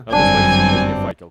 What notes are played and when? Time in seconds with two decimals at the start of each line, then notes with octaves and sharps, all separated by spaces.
0.12 G1 F#2 G3 C4 D4 G#5